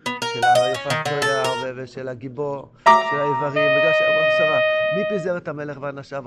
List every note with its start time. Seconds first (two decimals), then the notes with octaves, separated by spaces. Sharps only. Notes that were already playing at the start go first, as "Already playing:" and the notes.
0.06 B3
0.22 A#4
0.42 F#5
0.55 D#5
0.74 C#4
0.90 D#3
1.06 D3
1.22 A4
1.44 A#4
2.86 E5 A#5 D6
3.57 D#5